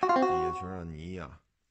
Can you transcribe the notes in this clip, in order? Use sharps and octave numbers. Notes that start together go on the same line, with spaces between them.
F#4
F4
C4
F#4